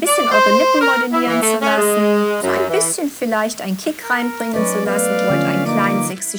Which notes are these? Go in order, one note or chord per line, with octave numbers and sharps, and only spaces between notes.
D5
C5
A#4
E4
E3
A3
C#4
G#3
F#2
E3
A#4
F#3 C#4 B4 D5 D#5
A3 B3 B4 D5 F5
D3 F3 C#4 F4
A#3 D#4 D6